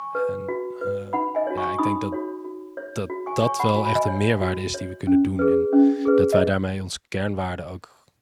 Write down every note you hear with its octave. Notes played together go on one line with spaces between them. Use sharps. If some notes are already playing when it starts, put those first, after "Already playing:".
Already playing: G#5 C#6
B4
F#4
B4
D#4 F#5 B5
D#5 G#5
F#4 C#5
G#5 C#6
D#4 B5 D#6
F#4 C#5
F#4
C#5
F#4
G#5 C#6
C#5 G#5 C#6
F#5 B5
F#4 G#5
B5
D#5 G#5
C#5
F#4
C#5
C#4
G#4 B4
C#4
G#4 B4
D#5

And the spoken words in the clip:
En eh, ja, ik denk dat, dat dat wel echt een meerwaarde is die we kunnen doen. En dat wij daarmee onze kernwaarden ook